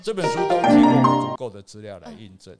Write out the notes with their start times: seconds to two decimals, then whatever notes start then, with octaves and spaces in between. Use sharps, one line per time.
0.24 A#4
0.37 G4
0.50 F4
0.64 C3 A#3 D4 G5
0.83 A#5
1.04 C6